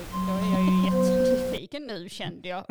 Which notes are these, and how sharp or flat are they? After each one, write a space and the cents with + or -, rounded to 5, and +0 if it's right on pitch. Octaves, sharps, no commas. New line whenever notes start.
F#3 +0 C6 +0
B3 -20 C5 -15